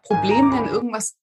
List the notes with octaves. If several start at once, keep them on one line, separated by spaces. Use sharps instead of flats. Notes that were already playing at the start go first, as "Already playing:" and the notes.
G#2 D#3 G#3 G#5
A#5
D6
D3 G#3 B5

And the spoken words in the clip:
Problem nennen, irgendwas